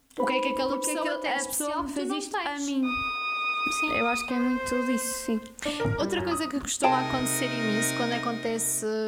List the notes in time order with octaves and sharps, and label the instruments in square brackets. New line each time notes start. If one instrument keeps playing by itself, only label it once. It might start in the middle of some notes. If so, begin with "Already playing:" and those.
[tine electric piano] D#4 B4 C5 B5
[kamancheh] D#6
C5
[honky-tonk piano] D4
A#4
G3
F#2
D#6
[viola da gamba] C3 D#4 A#4 [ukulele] G#4 G5 A5